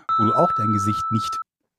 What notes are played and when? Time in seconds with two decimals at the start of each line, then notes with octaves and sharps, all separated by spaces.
0.09 E6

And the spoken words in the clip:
wo du auch dein Gesicht nicht